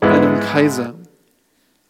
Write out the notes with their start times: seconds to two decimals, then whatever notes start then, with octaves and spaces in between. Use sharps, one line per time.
0.02 G#2 G#3 B3 E4